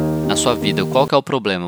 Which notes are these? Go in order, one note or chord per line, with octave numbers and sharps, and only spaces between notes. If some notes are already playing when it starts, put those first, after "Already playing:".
Already playing: D#2 D#3 A#3 D#4 G4
D#2 D#3 A#3 D#4 G4
D#2 D#3 A#3 D#4 G4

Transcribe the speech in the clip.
na sua vida. Qual que é o problema?